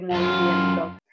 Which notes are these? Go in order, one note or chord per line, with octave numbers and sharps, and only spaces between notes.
F#2 F4